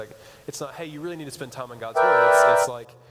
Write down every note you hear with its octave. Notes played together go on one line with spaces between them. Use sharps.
A#4 B4 D5 E5 G5